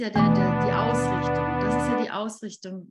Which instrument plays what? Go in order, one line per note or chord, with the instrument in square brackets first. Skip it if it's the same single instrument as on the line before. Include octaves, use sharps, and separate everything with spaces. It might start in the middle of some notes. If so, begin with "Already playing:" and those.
[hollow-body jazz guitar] D#2 B2 [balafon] E3 A3 [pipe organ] B3 D4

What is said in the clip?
ja der, der, die Ausrichtung, das ist ja die Ausrichtung,